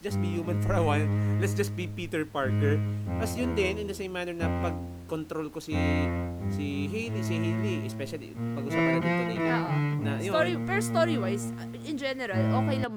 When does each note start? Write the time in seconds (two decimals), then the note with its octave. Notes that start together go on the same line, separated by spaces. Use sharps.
0.09 G2
0.42 G#2
2.41 G#2
3.07 F2
3.40 E2
4.40 F2
5.72 F2
6.38 G2
6.72 G2
7.04 A2
8.36 A#2
8.69 E3
9.02 F3
9.36 E3
9.68 D3
10.02 A2
10.35 A#2
12.33 A2